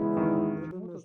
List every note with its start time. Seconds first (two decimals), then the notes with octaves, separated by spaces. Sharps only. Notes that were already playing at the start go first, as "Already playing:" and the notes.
Already playing: C#3 E3 G#3 B3 E4
0.17 D#3